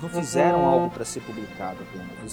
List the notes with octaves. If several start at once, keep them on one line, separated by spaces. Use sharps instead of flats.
F3
F3